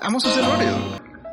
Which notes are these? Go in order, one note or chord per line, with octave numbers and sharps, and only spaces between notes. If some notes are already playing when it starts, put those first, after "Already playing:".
C4 D4 D#4 D#5
G2 A#2 A#5 C6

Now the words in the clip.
Amo sus errores. güey.